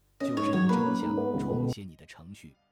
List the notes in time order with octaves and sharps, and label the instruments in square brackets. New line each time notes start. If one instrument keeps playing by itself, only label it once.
[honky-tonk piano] C#4 [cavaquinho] D#5
[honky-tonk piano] G#2 [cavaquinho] C#5
[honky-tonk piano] F#3 [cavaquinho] C#5
[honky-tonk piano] A#3 [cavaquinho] B4
[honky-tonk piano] C#4
G#2
B3
C#2
B2